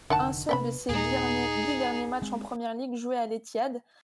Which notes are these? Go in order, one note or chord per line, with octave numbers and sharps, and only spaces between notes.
F1 B1 D3 D#3 F#5 A5
C3 B3 D4 B4 G5 B5
D#2 A#2 A#3 D#4 G#4
G#3 C4